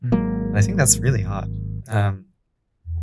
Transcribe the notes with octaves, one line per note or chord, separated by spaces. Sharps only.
G#1 F#3 G#3 A#3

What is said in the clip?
Mm. But I think that's really hard. Um,